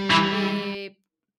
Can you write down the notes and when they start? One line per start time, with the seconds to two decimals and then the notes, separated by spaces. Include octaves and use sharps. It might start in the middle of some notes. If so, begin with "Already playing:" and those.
Already playing: G3
0.11 E3